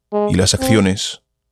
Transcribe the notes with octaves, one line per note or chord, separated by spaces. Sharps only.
G#3
C4